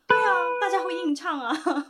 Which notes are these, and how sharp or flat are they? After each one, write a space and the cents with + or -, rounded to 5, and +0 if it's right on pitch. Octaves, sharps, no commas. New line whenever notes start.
B4 +0